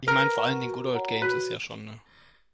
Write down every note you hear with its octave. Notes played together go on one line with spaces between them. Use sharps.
A#4 B4
F#5 C#6
F#4
C#5 F#5 A#5
F#4 B4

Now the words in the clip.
Ich meine, vor allem den Good Old Games ist ja schon eine,